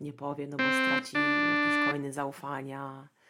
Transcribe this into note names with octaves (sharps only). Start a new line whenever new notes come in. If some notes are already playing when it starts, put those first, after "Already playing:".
C4
D4